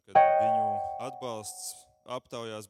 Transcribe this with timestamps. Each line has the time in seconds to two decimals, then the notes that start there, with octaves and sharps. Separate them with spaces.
0.15 C#5 D#5 F#5 G5